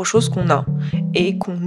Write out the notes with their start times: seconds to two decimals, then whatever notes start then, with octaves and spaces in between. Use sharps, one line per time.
0.16 C3 E3
0.41 C3 E3
0.67 D3 F#3
0.93 E3 G3
1.19 F#3 A3